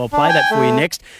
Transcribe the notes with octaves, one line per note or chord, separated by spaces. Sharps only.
D4
G5 G#5
A3